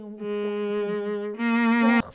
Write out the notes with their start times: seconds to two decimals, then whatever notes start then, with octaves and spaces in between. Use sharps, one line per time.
0.21 G#3
1.37 A#3